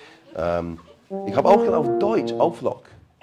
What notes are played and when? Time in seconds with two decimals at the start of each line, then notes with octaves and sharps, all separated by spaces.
1.11 G3
1.45 A#3
1.84 F4
2.16 A#2